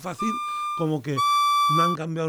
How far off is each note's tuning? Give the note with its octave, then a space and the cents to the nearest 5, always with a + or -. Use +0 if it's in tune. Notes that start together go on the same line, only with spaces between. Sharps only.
D6 +30
D6 -15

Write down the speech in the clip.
fácil como que no han cambiado